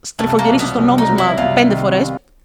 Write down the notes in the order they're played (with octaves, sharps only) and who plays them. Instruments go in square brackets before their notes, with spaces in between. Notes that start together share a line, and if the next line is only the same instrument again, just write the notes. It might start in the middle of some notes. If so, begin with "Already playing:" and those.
[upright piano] C2 [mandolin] A3
[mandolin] A#3
[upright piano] B2 F#3
[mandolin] B3
[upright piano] C2
[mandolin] D#4
[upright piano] B2 F#3
[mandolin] E4
[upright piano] C2 [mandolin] F4
[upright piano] C3 D#3